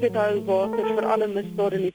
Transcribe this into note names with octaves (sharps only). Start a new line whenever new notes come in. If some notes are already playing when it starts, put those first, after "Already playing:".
Already playing: A2 A#4
F#3
A3
A3 A4
A#4
A4
A3
G#3
F3
E3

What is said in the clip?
dit hou water vir alle misdade nie.